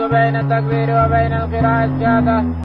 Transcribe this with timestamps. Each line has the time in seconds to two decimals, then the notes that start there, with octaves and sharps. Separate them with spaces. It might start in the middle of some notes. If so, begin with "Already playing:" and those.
Already playing: C#4
0.11 C#3
0.41 C#3
0.72 C#3
1.01 E2
1.31 E2
1.60 C#3 C4
1.90 F#1
2.06 B3
2.20 E2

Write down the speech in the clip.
بين التكبير وبين القراءة شاته